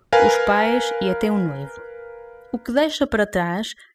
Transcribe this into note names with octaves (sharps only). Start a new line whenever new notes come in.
A#4 B4 F5 G#5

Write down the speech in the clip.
os pais e até um noivo. O que deixa para trás